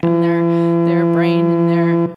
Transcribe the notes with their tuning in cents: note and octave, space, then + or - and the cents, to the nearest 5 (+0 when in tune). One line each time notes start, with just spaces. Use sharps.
E3 +45